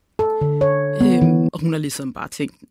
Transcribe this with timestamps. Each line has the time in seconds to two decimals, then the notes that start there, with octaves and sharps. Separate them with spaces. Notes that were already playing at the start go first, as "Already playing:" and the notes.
0.19 A4
0.41 D3
0.61 C#5
1.01 B3
1.22 E3